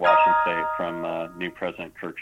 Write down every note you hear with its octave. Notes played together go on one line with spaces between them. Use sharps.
D#5 A#5 D#6 F6 G#6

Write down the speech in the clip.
Washington State from uh, new president Kirk